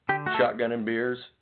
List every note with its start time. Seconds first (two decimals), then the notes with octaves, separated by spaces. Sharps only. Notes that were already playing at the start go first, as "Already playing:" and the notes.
0.09 D3 G4
0.26 A3 F#4
0.34 A4